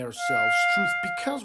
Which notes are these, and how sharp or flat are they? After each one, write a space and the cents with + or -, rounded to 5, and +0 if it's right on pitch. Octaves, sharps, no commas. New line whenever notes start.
F5 +10